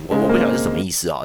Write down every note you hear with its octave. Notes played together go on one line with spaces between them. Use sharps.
C#3 G#3
C4
A#3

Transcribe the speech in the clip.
我我不晓得是什么意思哦。